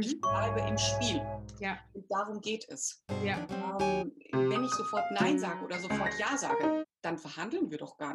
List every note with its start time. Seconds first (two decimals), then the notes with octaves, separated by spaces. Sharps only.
0.23 B1 G#2 C#5 E5 G#5 C#6
3.09 G2 B2 G#4 C5
3.34 D#2 F3 D4
3.49 F#3 G3 C4
3.79 D#2 G4 C#5 G#5
4.33 C3
4.55 D#6
4.72 D#6
4.97 F5
5.20 F#3
5.74 C7
5.90 C#2
6.06 A#6
6.50 A#4
6.63 D#4